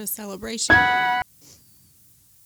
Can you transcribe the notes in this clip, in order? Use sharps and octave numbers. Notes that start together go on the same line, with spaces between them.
F#5 B5 G#6